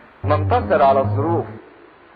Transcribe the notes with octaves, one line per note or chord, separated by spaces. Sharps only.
G2
F#2
G#2
G2
G#2
G#2
A2